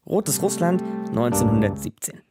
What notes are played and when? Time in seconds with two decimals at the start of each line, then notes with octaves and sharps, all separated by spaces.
0.25 C3 G3 A3
1.32 C#2 G2 A#3 D4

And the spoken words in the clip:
Rotes Russland 1917.